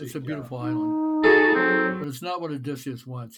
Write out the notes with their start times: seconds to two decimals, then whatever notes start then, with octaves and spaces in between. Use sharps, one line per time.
0.61 D#4
1.24 F#4 G#4 A4 A5
1.55 F#3 C4